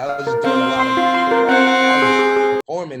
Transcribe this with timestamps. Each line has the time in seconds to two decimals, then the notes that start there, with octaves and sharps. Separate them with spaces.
0.09 F5
0.27 A#4
0.44 C4 F5
0.61 F5
0.79 C6
0.97 F4
1.14 C6
1.31 A#4
1.49 C4 F#5
1.67 F#5
1.84 F#5
2.02 G#4
2.19 G#4
2.36 G#4